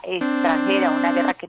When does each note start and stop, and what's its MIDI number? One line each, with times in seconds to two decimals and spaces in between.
0.21 1.31 60
0.21 1.31 62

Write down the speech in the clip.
extranjera, una guerra que